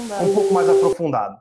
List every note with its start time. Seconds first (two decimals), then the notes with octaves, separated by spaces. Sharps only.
0.23 G4